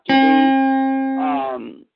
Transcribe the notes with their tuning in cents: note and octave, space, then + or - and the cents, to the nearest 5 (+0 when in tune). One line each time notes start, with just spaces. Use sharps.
C4 +40